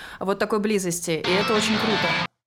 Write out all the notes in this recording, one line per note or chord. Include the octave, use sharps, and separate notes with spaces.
F3 A#3
E5
A3 G#4
B1
D3
F3 E4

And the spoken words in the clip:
вот такой близости. И это очень круто.